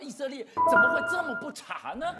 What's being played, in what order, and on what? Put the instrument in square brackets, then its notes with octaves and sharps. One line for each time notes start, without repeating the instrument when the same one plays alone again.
[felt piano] B5
E5
F6